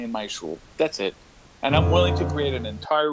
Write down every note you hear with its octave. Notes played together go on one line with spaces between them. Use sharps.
F2 D3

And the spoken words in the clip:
in my shul. That's it. And I'm willing to create an entire